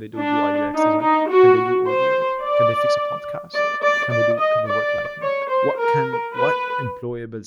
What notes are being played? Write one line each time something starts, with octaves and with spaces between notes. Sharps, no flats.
D4
D#4
D#4
F#4
C5
D5
D5
D5
D5
D#5
D5
C#5
C5
A#4
B4